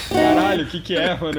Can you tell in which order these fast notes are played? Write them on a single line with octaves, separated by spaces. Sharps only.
G4 F#4 D#4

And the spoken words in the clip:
Caralho, o que que é, mano?